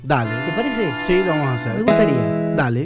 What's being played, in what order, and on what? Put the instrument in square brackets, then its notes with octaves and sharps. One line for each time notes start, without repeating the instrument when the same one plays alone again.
[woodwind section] E3 D4 F4
[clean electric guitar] E3 G#3 [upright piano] E5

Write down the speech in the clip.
Dale. ¿Te parece? Sí, lo vamos a hacer. Me gustaría. Dale.